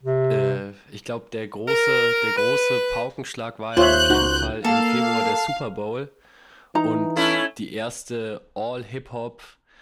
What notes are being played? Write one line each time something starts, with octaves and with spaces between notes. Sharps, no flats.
C3
A#4
B4
D#2 F4 C5 C#5 E5 F#6 G6
C#2 D#4 F#4
A#3 A4 F5
E3 D#4 A#5
A3 C#4 E4